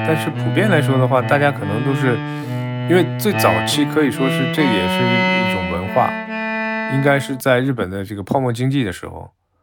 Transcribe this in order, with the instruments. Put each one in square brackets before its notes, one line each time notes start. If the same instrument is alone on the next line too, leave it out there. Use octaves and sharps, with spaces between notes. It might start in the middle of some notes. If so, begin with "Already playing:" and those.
Already playing: [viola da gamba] A2
B2
A2
D3
B2
A2
D3
E3
F#3
A3
A3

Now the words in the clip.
但是普遍来说的话，大家可能都是因为最早期可以说是这也是一种文化，应该是在日本的这个泡沫经济的时候，